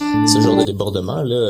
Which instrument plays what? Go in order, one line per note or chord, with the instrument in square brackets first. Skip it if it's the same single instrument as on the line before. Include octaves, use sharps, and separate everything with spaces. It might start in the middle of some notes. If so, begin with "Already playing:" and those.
Already playing: [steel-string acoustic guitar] D4
[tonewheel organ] A2
G3